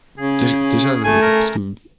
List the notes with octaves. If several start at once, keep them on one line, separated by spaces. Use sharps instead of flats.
C#3 G#4
A3 G#5
A#4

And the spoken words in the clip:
déjà, déjà, parce que